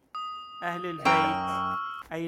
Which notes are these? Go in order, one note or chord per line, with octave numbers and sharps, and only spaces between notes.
D#6
F#2 G5 A#5 C#6 E6 F6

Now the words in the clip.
أهل البيت أي